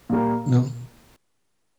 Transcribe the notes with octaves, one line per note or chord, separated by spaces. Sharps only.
A#2 G3 A#3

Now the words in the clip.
¿no?